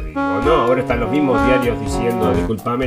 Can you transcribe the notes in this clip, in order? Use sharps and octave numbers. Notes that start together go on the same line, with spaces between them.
C#4
F4
C#3
F#3
C#4
C#3
F#3
F2